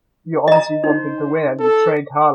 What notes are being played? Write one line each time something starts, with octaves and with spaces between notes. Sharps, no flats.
D#5 A#5
D#4 C5
A4